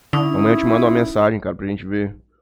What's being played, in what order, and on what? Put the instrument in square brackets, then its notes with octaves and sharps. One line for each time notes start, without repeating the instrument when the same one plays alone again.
[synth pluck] D3 [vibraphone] C#4 D#4 D#6 [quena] E4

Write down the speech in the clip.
Amanhã eu te mando uma mensagem, cara, pra gente ver.